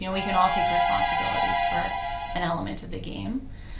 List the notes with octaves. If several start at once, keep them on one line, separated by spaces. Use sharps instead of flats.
F5 G5 G#5 B5